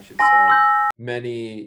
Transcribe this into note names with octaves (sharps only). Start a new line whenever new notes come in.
G#5 C6 E6 A#6
C6 E6 G6